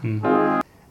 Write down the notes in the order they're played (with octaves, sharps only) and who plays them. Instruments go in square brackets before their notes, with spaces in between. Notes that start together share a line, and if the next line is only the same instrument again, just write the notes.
[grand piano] D#3 G#3 C4 F4 [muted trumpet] G#4